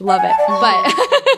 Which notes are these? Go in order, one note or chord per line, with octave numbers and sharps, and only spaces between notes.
F#5
G#5
A5
D5
C#6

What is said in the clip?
Love it. But